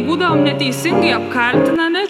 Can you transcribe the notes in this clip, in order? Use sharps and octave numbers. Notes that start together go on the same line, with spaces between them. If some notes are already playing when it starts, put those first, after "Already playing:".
Already playing: G2 F3 G#3
C#3 G3 C#4
G2 G3 A#3 F4 G#4
D#3 G#3 C#4 G#4 C5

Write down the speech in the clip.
būdavom neteisingai apkaltinami,